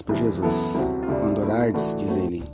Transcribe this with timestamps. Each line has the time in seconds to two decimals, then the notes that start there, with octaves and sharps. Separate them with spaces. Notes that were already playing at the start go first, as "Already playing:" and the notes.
0.09 C2 C3 E3
0.42 F#2 E3 B3 E4 A4
0.75 C2 C3 F#3 C4 F#4
1.08 D2 C3 G3 D4
1.41 B2 A3 E4
1.74 A2 E3 A3 D4 F#4
2.08 F#3 A3 C4 F#4